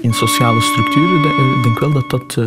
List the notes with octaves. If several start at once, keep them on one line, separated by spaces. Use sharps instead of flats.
D4 C#6